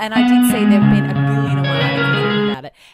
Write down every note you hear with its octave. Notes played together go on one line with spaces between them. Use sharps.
B3 F#5
G#3
C#3
C#3
C#3
C#5
A#4
C#3 B4
A#4
G#3 G#4
G#4